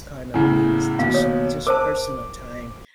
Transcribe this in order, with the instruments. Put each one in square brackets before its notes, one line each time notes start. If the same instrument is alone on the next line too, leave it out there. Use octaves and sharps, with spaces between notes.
[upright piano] E2 A2 C#3 [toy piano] G#5
[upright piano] D#2 B2 [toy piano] F5
[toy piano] C#5 D#6
[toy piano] A#4 C5 A5 [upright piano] D6